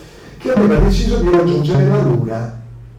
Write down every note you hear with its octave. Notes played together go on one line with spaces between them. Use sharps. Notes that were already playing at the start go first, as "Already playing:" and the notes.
G#3
F1
F4
C#3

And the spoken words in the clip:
che aveva deciso di raggiungere la Luna.